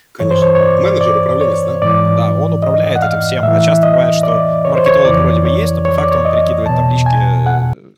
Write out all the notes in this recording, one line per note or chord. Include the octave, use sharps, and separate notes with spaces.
G2 E3 C#5
C5
C#5
C#5
D5
D5
C#5
G#2 E3 D5
D#5
F#5
F5
A2 E3 E5
D#5
D5
C#5
C5
C#5
F2 C#3 E3 D5
C#5
C#5
D5
C#5
D#5
E2 B2 A5
G#5
F#5